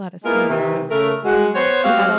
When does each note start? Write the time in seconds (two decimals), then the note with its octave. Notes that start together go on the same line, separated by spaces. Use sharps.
0.24 G#3 A#3 B3 E4 F4 A#4
0.49 C3 D#3 E3
0.90 C#3 A3 A#4
1.24 G#3 F#4
1.54 B3 C5 C#5
1.84 C4 F#4 G4 F5